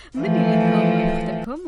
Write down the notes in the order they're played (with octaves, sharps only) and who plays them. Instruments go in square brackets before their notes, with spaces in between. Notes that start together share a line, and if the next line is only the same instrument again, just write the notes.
[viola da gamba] E3 F3 A3